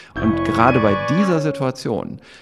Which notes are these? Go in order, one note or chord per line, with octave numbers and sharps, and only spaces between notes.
F1 E4 B4 G#5 C#6 G6
D5 D#7
C#4